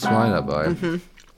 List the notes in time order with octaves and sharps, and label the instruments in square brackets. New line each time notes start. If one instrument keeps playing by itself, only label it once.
[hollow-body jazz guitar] C3 G#3 A4 F#5 B5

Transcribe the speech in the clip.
2 dabei. Mhm.